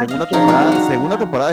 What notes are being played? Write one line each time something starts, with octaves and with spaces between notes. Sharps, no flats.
D#5 F5
D#3 F3 C#4 D#4 G#4 A#4
G3 D4 F4 G#4
F#4 A#5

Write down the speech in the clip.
segunda temporada, segunda temporada